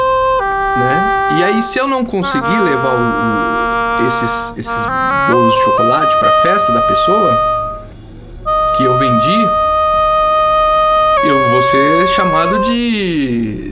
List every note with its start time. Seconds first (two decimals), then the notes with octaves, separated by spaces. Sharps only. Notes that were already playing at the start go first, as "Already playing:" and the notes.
Already playing: C5
0.40 G4
2.23 C#4
2.31 C4
2.41 A#3
4.66 A#3
4.89 C4
5.10 C#4
5.33 C5
5.56 C5
5.78 D#5
6.00 D#5
6.23 D#5
6.46 D#5
8.47 D#5
11.17 C#5
12.44 C#5
12.53 C5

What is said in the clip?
né? E aí, se eu não conseguir levar o, o, esses, esses bolos de chocolate para festa da pessoa que eu vendi, eu vou ser chamado de.